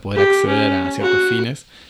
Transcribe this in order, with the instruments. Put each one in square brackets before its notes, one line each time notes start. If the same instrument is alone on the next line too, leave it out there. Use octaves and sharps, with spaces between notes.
[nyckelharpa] G4
C#4
F#4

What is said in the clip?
poder acceder a ciertos fines,